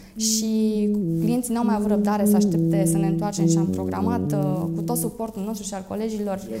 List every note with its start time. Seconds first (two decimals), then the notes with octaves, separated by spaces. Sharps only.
0.17 A3
0.45 A3
0.75 G#3
1.04 E3
1.63 G#3
2.21 G#3
2.51 E3
3.38 E3
3.67 F#2
3.97 F#2
4.26 D3
4.55 E3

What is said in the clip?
și clienții n-au mai avut răbdare să aștepte să ne întoarcem și am programat uh, cu tot suportul nostru și al colegilor